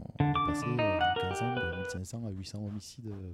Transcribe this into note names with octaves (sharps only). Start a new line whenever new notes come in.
D3
D6
D4
D3
D#4
F#5
A#4
G4
B4
B4